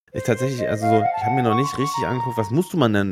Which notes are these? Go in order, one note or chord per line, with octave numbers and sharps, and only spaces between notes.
C5
D#5
F5
F#5
A5
F#5
C#6
C6
C#6
A#5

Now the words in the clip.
Ich tatsächlich, also so, ich habe mir noch nicht richtig angeguckt, was musste man denn